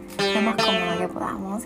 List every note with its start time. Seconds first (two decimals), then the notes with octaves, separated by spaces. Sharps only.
0.19 G3
0.58 A3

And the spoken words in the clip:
lo más cómodo que podamos.